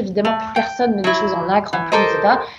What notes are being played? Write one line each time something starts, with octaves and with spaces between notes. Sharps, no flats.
A3
G5
F#3 E4
E3
G4 A4 A#4 C5 D#5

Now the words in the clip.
Évidemment, plus personne met des choses en nacre, en plume, etc.